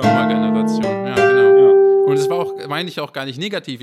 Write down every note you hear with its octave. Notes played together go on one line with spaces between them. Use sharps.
D#3 A3 F4
G3
G4 F5